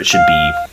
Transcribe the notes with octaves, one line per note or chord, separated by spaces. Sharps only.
F5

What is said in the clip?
It should be